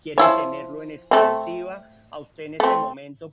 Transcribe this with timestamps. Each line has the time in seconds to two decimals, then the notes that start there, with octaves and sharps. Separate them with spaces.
0.18 F3 E4 C#5
1.11 A3 C4
2.60 A3 C4